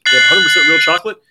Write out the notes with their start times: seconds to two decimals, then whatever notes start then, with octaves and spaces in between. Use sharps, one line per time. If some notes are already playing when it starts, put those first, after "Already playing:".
0.06 F#6 A6 C7 F#7